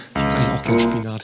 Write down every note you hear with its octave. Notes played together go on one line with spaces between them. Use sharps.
C#2
C2 A#2 C#7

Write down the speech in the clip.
Ich esse eigentlich auch gern Spinat.